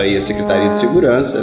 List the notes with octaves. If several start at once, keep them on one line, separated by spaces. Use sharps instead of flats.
G#3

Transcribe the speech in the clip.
aí a Secretaria de Segurança,